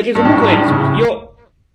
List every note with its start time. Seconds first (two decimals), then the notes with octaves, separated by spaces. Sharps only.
0.15 G2
0.25 A2
0.37 G#2
0.47 G2
0.58 A2
0.68 C#3
0.80 A2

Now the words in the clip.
Perché comunque Vai, io,